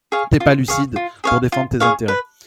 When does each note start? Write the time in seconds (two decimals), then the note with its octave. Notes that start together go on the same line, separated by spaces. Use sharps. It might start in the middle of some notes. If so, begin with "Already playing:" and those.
0.12 G#4 C#5 F5
0.40 F4
0.68 G#4 C#5 F5
0.96 F4
1.24 G#4 C#5 F5
1.52 F4
1.80 G#4 C#5 F5
2.08 B4